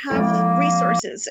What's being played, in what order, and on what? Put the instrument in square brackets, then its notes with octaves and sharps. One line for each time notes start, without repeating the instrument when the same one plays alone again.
[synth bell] F3 G#3 C4 E4 A4 [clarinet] A#3